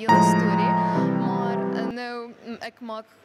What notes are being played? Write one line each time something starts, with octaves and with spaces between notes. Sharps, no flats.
A2 F3 G#3 A#5
C3 E3 G3